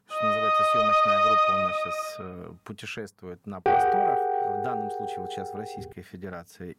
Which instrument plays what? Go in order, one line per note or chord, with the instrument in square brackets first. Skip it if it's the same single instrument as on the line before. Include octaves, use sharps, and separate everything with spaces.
[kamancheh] D#5 D#6
[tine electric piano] G4 G#4 A#4 F#5 G5